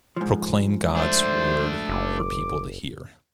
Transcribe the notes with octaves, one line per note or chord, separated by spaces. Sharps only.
G#2 F3
A3 D4 C5
F#1 D6